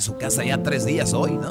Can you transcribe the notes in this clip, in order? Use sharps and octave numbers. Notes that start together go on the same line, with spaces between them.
C4
A2
F3
A2
C4
A2
F3
D3
E4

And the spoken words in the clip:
su casa ya tres días hoy, ¿no?